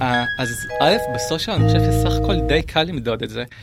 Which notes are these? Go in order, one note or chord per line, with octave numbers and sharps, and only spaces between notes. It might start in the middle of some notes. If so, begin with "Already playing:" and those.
G#6
B4 D#5 G#5
A1 D#4 A#4 F5